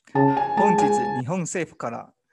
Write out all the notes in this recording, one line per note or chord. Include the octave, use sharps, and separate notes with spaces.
C#3 A5
G#5
G#3 A5
G#5